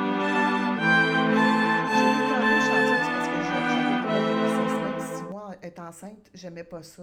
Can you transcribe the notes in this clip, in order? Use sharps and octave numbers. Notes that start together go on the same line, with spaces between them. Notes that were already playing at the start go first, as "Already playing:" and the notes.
Already playing: G3 B3 D4
A5
E3 A3 C4 G5
A5
D3 A3 C4 A5
A5
E3 B3 D4
G5
E3 A3 C4 E5